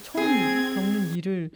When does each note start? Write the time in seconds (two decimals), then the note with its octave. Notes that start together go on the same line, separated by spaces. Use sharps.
0.17 C4 G#4 G#6